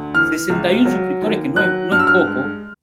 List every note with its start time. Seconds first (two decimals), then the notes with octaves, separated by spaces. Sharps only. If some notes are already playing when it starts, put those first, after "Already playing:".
Already playing: D2
0.14 E3 F6
0.50 C#2
0.85 F#3
1.22 D#2
1.56 F#3 F#6
1.92 G2 F6
1.99 E6
2.07 F6
2.27 G#3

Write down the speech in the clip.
61 suscriptores, que no es, no es poco,